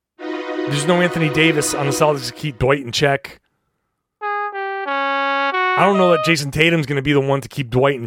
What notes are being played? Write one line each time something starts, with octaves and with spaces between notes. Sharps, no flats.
D#4 F4 F#4 B4 D#5
G#4
G4
C#4
F#4
D#5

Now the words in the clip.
There's no Anthony Davis on the Celtics to keep Dwight in check. I don't know that Jayson Tatum's going to be the one to keep Dwight in